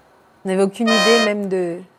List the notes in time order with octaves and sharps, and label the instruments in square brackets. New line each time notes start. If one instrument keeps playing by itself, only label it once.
[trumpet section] G3 C4 F4 D#5